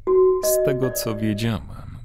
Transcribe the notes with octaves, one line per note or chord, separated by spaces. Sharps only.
F#4
D#5
D5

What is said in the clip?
Z tego co wiedziałem,